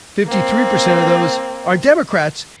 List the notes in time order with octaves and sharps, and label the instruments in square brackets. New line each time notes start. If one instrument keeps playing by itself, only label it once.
[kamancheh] A#3 C4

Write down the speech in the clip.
53% of those are Democrats.